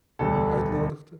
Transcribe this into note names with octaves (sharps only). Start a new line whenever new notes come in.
E1 D2 D3 G3 A4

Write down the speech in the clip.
uitnodigde